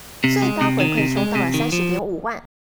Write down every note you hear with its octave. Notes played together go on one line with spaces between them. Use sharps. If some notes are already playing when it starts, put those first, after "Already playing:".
C3
G#3
C3
D#3
C3
G#3
C3
D#3
F3